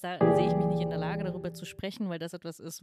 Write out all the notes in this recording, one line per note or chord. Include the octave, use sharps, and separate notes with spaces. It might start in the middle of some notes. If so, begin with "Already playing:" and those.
C#2 A#2 E3 G4 G#4 D5